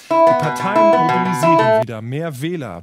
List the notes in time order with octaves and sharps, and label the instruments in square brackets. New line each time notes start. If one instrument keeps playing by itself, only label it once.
[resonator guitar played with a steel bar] E4
B3
B2
B2
E4
B3
B2
B2
E4
A3